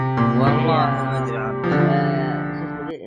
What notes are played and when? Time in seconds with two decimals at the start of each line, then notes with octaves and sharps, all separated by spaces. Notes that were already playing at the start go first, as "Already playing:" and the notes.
Already playing: C3
0.17 A#2
0.47 C3
1.64 F3
1.71 D3
1.80 F3